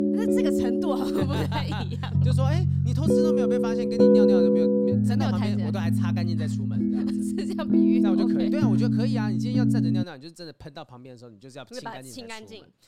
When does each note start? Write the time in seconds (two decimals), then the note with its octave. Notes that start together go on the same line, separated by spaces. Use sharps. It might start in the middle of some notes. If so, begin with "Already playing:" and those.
Already playing: G#3 D4 F#4 C#5
0.28 G#3 D4 F#4 C#5
1.21 F#2 C#3 F#3
2.14 F#2 C#3 F#3
3.06 G#3 C#4 F#4 B4
3.99 G#3 C#4 F#4 B4
4.91 A2 G#3 B3
5.84 A2 G#3 B3
6.76 G#3 B3 E4
7.70 G#3 B3 E4
8.62 B2 A3 C#4
9.54 B2 A3 C#4